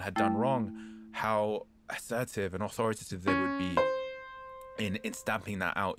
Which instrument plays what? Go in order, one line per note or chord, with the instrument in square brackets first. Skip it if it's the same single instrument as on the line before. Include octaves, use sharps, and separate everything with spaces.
[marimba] A3 E4 G5 A6
[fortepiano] C#4
C5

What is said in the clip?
had done wrong, how assertive and authoritative they would be in in stamping that out